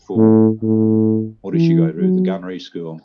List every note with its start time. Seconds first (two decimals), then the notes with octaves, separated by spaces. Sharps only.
0.16 A2
0.62 A2
1.53 E3
1.99 F#3